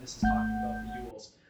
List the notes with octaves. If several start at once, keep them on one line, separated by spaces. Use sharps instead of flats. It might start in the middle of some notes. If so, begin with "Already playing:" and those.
G#1 A3 F#5 G6